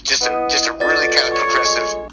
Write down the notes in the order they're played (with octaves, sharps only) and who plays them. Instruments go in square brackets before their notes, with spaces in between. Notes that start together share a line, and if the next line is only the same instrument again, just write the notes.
[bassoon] B3 [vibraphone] E4 D#5 D#6
[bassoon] B2 [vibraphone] F4 A4 [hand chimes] D5 A6
[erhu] C#5
[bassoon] G#3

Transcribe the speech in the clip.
Just a just a really kind of progressive